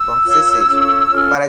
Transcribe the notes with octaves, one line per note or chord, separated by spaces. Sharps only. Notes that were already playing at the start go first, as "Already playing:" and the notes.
Already playing: E6
F4 A#4 C#5
C#4 F4 A4 C#5
C#4 F4 A4 C#5 F6